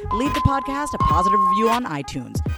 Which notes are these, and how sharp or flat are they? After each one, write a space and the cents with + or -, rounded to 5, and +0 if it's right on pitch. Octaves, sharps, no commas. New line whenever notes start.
C6 -35
C6 +40